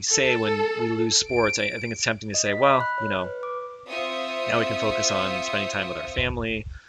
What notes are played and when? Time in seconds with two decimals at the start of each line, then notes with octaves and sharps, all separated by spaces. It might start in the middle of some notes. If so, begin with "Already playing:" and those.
0.11 A4
1.27 D7
2.34 D#5
2.46 B6
2.64 B5
2.80 F#6
2.98 C#5
3.24 B4
3.43 D6
3.88 C4 F4 C5 E5 D#6 C#7